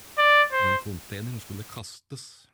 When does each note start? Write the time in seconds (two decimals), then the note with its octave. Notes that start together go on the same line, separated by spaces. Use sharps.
0.18 D5
0.52 C5